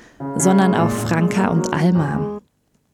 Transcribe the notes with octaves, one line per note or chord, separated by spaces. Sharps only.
C#3
C#3
G#3
A#2
A#2
G#3
A#3
F#3
F#3
E2
G#3